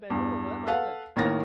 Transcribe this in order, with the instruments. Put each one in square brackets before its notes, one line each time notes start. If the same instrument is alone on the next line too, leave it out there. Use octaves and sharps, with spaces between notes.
[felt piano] E2 G2
A4 B4 F5 F#5
A1 D#3 A#3 C#5 A6 A#6